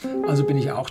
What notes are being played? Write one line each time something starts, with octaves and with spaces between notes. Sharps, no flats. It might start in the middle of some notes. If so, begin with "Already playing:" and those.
C4
G4
G#4